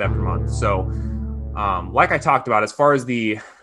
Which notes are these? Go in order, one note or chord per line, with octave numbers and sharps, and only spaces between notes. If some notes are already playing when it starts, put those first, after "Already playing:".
C#2 A2